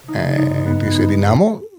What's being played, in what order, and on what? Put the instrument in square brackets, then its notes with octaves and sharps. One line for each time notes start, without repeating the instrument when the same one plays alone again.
[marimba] C3
[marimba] C#3 [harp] D#4
[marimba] C#3
[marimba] G2 [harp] D#4
[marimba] G2
[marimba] F#2 [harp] B3
[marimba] G2 [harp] D#4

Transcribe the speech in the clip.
ε, της Δυνάμω.